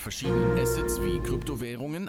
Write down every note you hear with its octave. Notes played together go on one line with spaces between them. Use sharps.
B1 F3 F4 A#4
G#1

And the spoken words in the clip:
verschiedenen Assets wie Kryptowährungen,